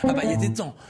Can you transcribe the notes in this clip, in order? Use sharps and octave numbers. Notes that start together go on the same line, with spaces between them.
C4
C#4
A3
A2